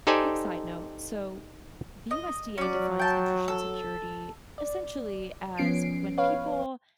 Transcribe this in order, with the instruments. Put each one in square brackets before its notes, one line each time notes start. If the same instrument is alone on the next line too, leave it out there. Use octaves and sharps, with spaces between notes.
[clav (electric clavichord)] D#4 G4 A4 C5 D5 G#5
[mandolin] D#5
[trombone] F#3 [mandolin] C#4 D5
[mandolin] G5 A5
A4
[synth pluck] D5
F3 B3 C#4 C7 D7
B4 C#5 F5